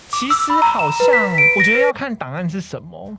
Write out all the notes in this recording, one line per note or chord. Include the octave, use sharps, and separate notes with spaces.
D6
E6
B5
A#5
E7
B4
B6
D7
A#6
B4